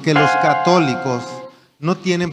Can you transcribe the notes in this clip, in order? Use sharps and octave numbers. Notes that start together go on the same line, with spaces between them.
C5 F5 F#5 G#5 C6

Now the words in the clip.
que los católicos no tienen